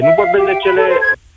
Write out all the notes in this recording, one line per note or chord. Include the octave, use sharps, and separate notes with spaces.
E5
F5
G4
G5
B5
A4
C5
G#6